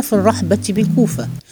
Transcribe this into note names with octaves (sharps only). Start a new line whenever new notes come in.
G2 B3 D4
E3 G3 A3 C4
A1 B2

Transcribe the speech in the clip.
في الرحبة بالكوفة